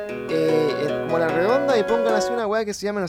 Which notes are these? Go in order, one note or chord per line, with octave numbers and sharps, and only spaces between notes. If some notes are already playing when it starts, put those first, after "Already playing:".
Already playing: G#3 D#5
B2
G#3 C#5
B2 B4
G#3 C#5
B2 D#5
B4 D#5
F#3
B4 E5
C#4
B4 C#5
F#4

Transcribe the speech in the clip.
eh, en- como a la redonda, y pongan así una weá que se llame, no